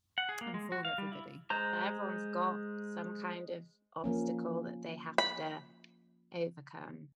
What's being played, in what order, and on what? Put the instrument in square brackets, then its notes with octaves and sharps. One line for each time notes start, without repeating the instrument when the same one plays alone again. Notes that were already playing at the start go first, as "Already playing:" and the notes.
[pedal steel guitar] F#5
G#4
A#3
G#3
F#4
F5
G3
E4
G#3 C5 A#5
[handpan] F3 A#3 C#4
[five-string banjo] B5